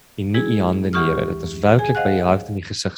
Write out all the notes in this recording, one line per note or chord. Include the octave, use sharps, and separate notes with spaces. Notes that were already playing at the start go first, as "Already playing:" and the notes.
G#3 E4 G#4
D2 E3 G4 C#6 D#6 F6
G#4 G#5
C5 D#5 F5 F#5 F#6